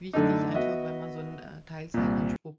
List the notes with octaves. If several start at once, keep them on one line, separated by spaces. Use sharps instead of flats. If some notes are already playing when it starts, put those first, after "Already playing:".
F#2 D3 A3 D4 D#4
B3 F#4 D#5 E5
C2 A#2